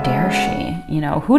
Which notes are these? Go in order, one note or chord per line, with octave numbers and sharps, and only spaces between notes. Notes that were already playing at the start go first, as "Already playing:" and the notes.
Already playing: D2 C#3 G#3 B3 E5
F#5